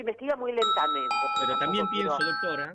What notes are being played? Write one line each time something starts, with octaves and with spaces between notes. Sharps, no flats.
E6
G#5
E6
G6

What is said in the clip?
investiga muy lentamente. Pero también pienso, doctora.